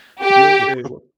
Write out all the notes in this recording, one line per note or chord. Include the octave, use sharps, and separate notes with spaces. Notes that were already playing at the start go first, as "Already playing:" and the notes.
G4